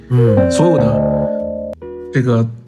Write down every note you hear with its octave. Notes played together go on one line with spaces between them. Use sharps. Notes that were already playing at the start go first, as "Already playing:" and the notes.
A#4
C5
C4 D5
D5
C5
D2
D#5